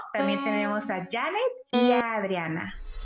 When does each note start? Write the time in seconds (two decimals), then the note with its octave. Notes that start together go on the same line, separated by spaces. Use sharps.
0.19 C#4
1.73 B3